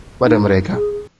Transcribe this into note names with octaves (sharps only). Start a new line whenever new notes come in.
D#4
G#4